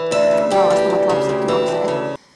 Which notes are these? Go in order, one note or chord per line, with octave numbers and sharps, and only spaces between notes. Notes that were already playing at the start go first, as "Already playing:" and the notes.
Already playing: E3
D2 E5
C#3
D2 G4
E3
D2
C#3
D2
E3
D2
C#3